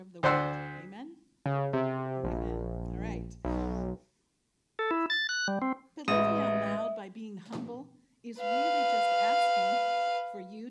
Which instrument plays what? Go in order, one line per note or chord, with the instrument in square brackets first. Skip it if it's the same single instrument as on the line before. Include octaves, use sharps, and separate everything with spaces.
[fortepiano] D2 C5 D5 F#5 C6 E6
[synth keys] C#3
C3
A#1
B1
[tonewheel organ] A4
E4
A6
F#6
G3
C4
[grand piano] A1 [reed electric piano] G#3 B4 [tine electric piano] D#5 D#6 [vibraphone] E5
[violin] B4 F5